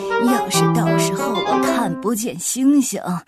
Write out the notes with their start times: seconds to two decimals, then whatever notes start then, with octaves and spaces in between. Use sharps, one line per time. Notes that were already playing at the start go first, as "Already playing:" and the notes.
Already playing: G3
0.11 A#4
0.21 C#4
0.28 G4
0.32 G#4
0.54 E3 G4
0.86 G3 E4
1.19 G3 C#4
1.35 F4
1.45 G#4
1.51 C4 G4
1.64 C#4
1.67 E4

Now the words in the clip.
要是到时候我看不见星星，